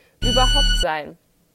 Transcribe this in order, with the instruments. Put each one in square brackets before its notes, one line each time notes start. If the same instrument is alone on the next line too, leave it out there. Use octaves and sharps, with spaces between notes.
[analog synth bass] D1 [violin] F#6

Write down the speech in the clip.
überhaupt sein.